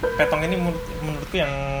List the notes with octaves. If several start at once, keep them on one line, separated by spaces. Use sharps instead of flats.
A#4 B4 G6